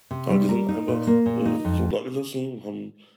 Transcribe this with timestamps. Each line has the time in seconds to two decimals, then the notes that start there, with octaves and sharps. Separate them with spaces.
0.11 C3
0.30 G3
0.49 A#4
0.69 D#4
0.88 A#2
1.07 A#3
1.26 A#2
1.46 D#4
1.65 F2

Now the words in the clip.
Aber die sind einfach äh, so da gesessen, haben